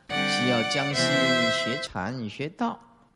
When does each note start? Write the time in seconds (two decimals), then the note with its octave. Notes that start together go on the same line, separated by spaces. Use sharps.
0.10 D3 G3 C4 D5 F#5
0.92 C3 E3 B3 C5 E5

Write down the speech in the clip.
需要将心学禅学道。